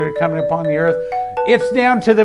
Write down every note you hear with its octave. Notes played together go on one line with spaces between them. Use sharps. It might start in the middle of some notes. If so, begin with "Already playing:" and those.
Already playing: A4 B5
D5
D5
D5
B4
F#5
B4 A5
B4
F#5